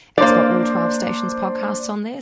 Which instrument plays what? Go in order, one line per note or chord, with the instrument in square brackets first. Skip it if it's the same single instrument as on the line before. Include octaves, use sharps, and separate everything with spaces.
[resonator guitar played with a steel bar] A#3 D5 [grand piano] D4 C5